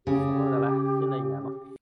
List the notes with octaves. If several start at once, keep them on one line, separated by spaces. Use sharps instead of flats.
C#3 G4